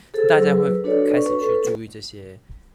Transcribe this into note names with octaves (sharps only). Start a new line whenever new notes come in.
G#4 A4 C5
F#3 G#4 E6
B4
D4 F#4 A4 B4 C#5 D5
B4 C#6
A4 B4